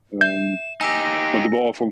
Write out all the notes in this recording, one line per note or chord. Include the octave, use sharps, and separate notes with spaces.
E5 G6 E7
D#4 G4 G#5 E6 A#6